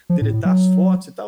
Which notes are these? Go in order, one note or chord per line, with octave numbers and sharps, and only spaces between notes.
F3
A2
A2
F#3